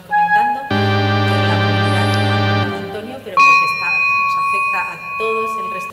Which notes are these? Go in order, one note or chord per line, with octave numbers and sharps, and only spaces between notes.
G#5
G#2 D4 G4 G5
C#6 D#7